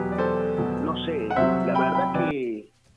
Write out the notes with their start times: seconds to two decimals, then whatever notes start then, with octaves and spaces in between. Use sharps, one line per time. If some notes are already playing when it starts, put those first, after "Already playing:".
Already playing: E2 B2 F#3 G4 B4
0.12 D5
0.18 A4 C5
0.58 E2 B2 F#3
1.30 F#5
1.36 C2 C3 F#3 C5 E5
1.75 G5 B5
1.95 G5 B5
2.14 C3 E3 B4 D5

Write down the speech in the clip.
no sé, la verdad que